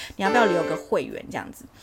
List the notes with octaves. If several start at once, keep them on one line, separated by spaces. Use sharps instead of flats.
D4 G4 A4 C5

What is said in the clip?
你要不要留个会员这样子？